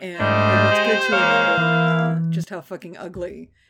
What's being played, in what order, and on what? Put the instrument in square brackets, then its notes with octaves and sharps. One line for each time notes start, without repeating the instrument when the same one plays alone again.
[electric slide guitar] G#2 A3 D4 [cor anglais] G3 [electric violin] C5 [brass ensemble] D#5
[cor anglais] G#3 [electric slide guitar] G4
[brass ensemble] G#3 A#3 [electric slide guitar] A#4 C#5 [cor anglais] F5
[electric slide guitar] E3 [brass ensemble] A#3 E4